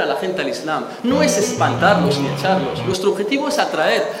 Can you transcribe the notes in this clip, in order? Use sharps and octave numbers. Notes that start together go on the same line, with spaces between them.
F2
G4
B3
A#2
F2
F2
C#3
C#2
F#3
D#2
A#2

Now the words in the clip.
a la gente al Islam, no es espantarlos ni echarlos. Nuestro objetivo es atraer.